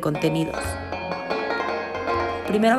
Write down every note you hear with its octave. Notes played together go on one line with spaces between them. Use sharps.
F#3
A3 C#4
F#3
C#5
A3 C#4 C#5
A#4
C5
D#3 C#5
C5
A#3 C#4 F4
A#4
D#3